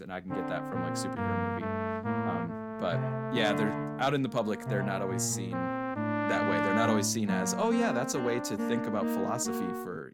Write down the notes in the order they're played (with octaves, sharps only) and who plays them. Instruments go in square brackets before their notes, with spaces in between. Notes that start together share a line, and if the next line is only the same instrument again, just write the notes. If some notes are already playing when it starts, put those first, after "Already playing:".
[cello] D3 [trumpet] C4
[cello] A#2 [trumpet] C4
[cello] G2 [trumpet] A#3
[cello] G2 [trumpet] A3
[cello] A2 [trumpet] A#3
[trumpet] A3
[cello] C3 [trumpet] A3
[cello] D3
[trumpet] A#3
[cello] C3
A#2
[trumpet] C4
[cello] A2 [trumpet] D4
[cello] A2
A2
[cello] F#3 [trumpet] A#3
[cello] A#3 [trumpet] C4
[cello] C4 [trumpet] D4
[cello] A#3 [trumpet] D4
[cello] A#3 [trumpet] D#4
[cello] A#3 [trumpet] F#4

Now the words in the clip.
And I can get that from like superhero movie. Um, but yeah, they're out in the public. They're not always seen that way. They're not always seen as, oh yeah, that's a way to think about philosophy for